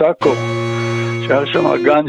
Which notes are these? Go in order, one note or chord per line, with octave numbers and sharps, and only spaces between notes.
A#2 C#5
F4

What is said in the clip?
עכו, שהיה שם גן